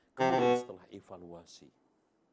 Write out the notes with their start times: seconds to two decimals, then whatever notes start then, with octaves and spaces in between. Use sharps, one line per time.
0.19 C3
0.31 C3
0.39 B2